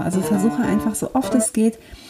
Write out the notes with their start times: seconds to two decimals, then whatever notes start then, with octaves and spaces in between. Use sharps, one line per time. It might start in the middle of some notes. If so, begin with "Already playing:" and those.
0.13 F3
0.23 D#3
0.34 D3
0.63 D3
1.24 G3
1.31 A3